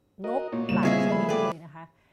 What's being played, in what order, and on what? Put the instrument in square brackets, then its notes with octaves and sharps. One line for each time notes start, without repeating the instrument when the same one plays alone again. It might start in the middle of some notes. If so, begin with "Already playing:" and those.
[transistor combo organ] F#4 A#4 D#5
[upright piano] A#2 [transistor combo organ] C#5
[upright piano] A#2 E7 [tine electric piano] C#3 G3 A#3
[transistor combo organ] B3 C4 [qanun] E4 G#4 E5 [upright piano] F4 C#5 D#5
[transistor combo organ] F3 A3 [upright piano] B5
[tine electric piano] A4 G5 D6 [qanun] B4 D5